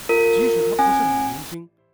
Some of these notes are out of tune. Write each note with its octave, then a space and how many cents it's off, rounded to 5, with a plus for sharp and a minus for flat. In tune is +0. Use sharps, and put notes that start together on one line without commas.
F4 +0 A#4 -25
C4 +45 G#5 +0